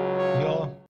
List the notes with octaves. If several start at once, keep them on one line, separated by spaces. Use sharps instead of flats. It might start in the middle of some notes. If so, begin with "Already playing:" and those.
Already playing: C#2 C#3 F#3
C#5